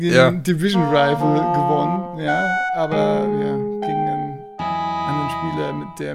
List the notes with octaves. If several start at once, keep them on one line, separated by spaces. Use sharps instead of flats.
A#3
F3
F#5
G#3
G5
E2 F#3 E4 D#5 G#5